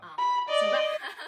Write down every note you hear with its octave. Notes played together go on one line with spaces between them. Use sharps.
B5
D5 D#5